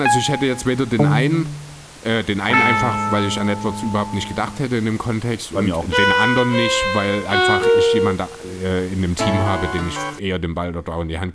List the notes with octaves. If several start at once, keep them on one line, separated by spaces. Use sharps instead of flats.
G#5
D3
G#2 A4
B4
C5
F#4
A#4
A2 C#4 E4 A4
F#4 C6
D3
B4 C#5 G5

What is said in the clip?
Also ich hätte jetzt weder den einen, äh, den einen einfach, weil ich an Edwards überhaupt nicht gedacht hätte in dem Kontext und den anderen nicht, weil einfach ich jemanden äh, in dem Team habe, den ich eher den Ball dort auch in die Hand